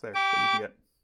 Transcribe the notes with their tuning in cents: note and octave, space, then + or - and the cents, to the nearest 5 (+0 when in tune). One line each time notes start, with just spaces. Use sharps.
G4 +0 D6 -30